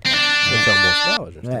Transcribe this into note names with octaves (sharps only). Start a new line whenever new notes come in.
C4
D4